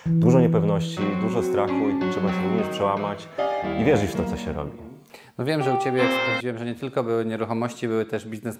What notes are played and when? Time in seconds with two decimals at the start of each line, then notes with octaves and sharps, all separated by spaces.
0.06 E3
0.97 F#3 C4
1.67 C#4 D4
2.01 F#3
2.28 F#3 C4
2.58 D#3
2.97 E3
3.38 G4 D5 D#5 F5 G#5
3.62 D#2 G3 E4 F5
4.12 F#3 A#3
5.60 G4
5.99 A#2 A#3 C4 C5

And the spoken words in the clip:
dużo niepewności, dużo strachu i trzeba się umieć przełamać i wierzyć w to, co się robi. No wiem, że u Ciebie, jak sprawdziłem, że nie tylko były nieruchomości, były też biznes